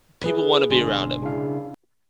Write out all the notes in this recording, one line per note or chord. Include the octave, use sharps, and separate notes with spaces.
E4 G#4 B4
G1 B2 G#3 D4 G#5 C6
C#3 D4 E4 F5